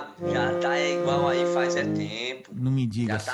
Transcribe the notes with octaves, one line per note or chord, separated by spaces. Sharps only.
G2 D3 F3
G2 D#3
G#2 D#3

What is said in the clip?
já tá igual aí faz é tempo. Não me diga, tá...